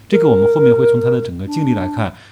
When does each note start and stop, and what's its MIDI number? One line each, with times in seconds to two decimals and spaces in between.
0.11 1.24 70
1.46 2.02 62